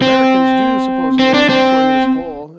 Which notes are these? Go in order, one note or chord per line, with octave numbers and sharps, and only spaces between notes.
C4
C4
D4
C4